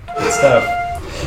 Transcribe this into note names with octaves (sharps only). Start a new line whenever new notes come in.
F5
A4
A#4
F5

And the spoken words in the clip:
Good stuff.